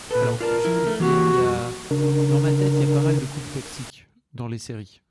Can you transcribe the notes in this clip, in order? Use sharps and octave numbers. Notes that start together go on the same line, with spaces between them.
A#2 A4 B4
F4 A#4 D5 A5
F3 E4
A3
E3 A#3 F#4 G4
F2 G3
C#3 D4 A#4